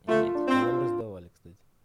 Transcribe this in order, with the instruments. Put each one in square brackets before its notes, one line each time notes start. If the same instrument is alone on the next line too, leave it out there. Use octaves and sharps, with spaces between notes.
[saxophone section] A3 [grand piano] F4
[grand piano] D4
[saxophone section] C4
[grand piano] F4